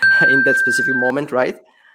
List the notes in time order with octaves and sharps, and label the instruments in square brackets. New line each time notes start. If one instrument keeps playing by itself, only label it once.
[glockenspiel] G6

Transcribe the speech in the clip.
in that specific moment right?